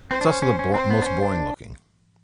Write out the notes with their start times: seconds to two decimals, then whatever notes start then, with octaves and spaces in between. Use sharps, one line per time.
0.11 C4 C5
0.21 D4
0.27 C#4
0.42 C#4
0.59 C#4
0.74 C4 C5
0.91 B3
1.02 D4
1.06 C#4
1.22 D4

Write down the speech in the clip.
It's also the bo- most boring looking.